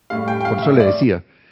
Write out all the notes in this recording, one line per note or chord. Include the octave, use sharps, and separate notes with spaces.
A2 G3 F5
G5
G5
F5
E5
D5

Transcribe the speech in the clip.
por eso le decía,